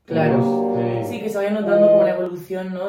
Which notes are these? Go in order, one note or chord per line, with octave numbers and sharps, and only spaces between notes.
G2 F#3 G3 A#3
E3 F4 D#5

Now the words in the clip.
Claro. Eh, Sí, que se vaya notando como la evolución, ¿no?